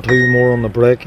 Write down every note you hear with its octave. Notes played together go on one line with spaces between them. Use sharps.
A#6